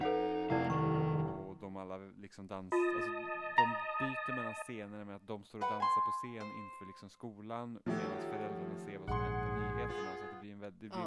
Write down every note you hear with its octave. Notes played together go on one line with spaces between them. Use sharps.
D#4 A4 B4 C#5 F5 F#5
F1 C3 A3 E4 A#4 D5 F5
D#3 C#6
F4 D#5 A5 D#6
A#5
B4 F#5
G#5 C6
C5
D#2 F3 F#3 A3 G4
A#1 G#2 G#4 F#5 C6
B3 F4